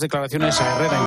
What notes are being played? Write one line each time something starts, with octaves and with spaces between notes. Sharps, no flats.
D#2 E5
D#4 G5 B5 C6
C3 F#3 A#3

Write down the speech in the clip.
declaraciones a Herrera en